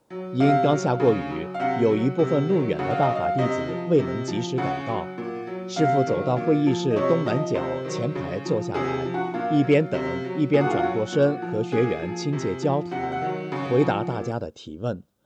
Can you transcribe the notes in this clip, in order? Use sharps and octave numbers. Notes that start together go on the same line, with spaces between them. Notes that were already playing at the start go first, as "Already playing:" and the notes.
F#3
C3 F5
F#3
C#3
F#3
F5
C3 F#5
F#3
C3
D#3 F#3
C#3 F#5
F5
D#5
F#3
F5
C3 D#5
F3
C3
F3
C#3 F#5
F#3
A#2
F#3
C3 F5
D#3 F#3
A#2
F3
D#5
C3 C#5
F3 D#5
C3 C5
D#3 F#3
C#3
F3
C3 G#4
F3
F#4
A#2 F4
F#3
C3
F#3
A#2 G#4
F#4
F4
F#3 F#4
A#2
F3
A#2 G#4
F3
C3
F3
C3 F#5
F#5
D#3 F#3
C#3
F3
A#2